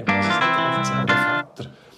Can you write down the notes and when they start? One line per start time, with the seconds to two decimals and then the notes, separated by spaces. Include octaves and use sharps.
0.08 G2 A#3 D4
0.24 E3
0.30 F4
0.41 E3 C4 E4
0.58 E3
0.76 C2
0.93 C2
1.08 C2 D4 F4